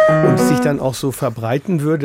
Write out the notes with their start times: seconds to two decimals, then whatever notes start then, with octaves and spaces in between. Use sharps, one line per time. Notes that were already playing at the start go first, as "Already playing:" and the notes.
Already playing: D#5
0.08 D#3
0.23 F#3
0.39 B3